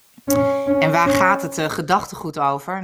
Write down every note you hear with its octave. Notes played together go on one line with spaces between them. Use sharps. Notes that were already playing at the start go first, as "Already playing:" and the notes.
C#4
C#4
C#4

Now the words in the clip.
En waar gaat het uh, gedachtegoed over?